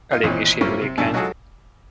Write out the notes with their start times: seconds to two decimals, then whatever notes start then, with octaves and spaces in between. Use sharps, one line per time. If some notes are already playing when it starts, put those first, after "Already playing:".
0.11 D#4 F4
0.23 G#1 E2 A#2 C4 D#4 C#5
0.61 G3 A#3 C4 C#4 E4 F4
0.81 C3
0.98 G2 B2 D4 G#5 A5 E6
1.14 F#3 G#3 F4 F#4 G#4 A4